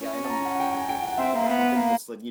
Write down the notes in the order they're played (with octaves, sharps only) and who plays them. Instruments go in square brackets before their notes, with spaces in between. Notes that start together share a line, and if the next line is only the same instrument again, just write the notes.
[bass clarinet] C#4
[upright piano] A5
A#5
F#5
G5
G#5
G5
F#5
[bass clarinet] C4 [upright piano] E5
[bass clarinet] A#3
B3
A#3